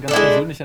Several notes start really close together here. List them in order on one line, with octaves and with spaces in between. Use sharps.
A4 D4 E4 G#3